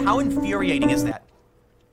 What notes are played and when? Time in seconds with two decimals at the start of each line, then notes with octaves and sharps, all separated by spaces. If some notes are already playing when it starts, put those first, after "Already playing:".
Already playing: E2 B2 C#4
0.13 C#4
0.36 D4
0.59 C#4
0.82 E2 B2 D4